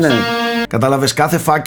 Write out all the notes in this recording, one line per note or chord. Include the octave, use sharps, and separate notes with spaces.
A#3